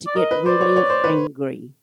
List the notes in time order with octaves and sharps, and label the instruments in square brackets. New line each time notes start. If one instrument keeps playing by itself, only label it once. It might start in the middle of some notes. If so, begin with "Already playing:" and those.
[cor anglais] D5
[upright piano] A#4 [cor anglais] D#5
[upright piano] B4
[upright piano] C5 [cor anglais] D5
[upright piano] C#5
C#5
C5
B4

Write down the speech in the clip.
to get really angry